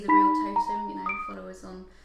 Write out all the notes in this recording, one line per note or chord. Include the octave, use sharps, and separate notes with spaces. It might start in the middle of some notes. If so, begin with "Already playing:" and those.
D#4 B5 B6
A#5
D#6 D7